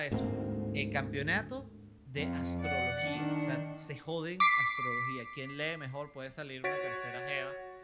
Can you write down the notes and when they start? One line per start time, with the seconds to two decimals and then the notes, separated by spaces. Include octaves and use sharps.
0.12 D2 G#2 A#3 C4
2.16 F2
2.60 D5 F#5
3.08 D#3 D4
4.40 D6 B6 C7
6.64 F#4 C#5 A6 B6 D7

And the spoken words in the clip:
de eso. El campeonato de astrología. O sea, se joden astrología. Quien lee mejor puede salir una tercera jeva